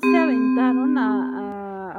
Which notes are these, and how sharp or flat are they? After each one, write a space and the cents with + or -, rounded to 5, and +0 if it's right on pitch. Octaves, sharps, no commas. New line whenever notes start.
C4 -30 G4 +40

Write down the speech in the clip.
se aventaron a, a